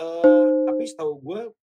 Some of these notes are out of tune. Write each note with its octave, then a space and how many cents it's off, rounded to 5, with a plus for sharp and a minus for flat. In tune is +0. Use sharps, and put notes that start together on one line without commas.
D#4 -30 C5 +0